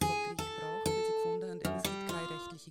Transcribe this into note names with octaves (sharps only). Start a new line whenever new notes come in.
G#4
A4
A4
F#2
G3
F4